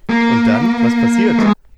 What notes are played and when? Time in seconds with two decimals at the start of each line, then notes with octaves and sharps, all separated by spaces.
0.10 A#3
1.38 G#3